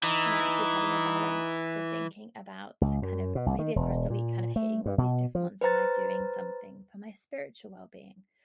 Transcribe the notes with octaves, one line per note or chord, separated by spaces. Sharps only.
E3 D#4
C#2
F#2
B2
C2
D#3
E1
A#2
A3
G2
B2
F3
B4 C5 A#5 A6